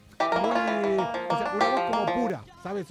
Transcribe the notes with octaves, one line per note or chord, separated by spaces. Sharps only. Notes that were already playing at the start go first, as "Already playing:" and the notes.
E3 G4
A#4
A#3
E4
C#4 F4
E3
E3
A#3
F3
A#3
D4
F3 G4
F3
A#3
F3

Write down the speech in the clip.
muy. O sea, una voz como pura, ¿sabes?